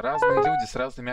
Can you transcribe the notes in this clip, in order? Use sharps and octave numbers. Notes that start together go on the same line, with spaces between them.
A5
B4
C5
G#4
F#5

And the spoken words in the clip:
разные люди с разными